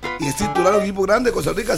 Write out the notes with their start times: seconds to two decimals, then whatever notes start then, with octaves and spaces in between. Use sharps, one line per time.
0.03 B3 F4 A#4 B4
0.22 A5
0.40 D3 G#5
0.55 G4 G5 G#5
0.72 G4 D#5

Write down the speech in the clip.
y es titular de un equipo grande de Costa Rica.